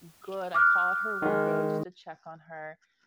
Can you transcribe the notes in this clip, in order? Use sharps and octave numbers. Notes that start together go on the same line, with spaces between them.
D6 F6 F#6
D#3 G#3